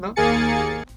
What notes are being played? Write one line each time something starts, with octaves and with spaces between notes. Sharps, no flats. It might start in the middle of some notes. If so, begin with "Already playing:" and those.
D#2 A#3 G#4 G#5 A6 C#7